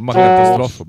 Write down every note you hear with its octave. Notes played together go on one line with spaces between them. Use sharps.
F#3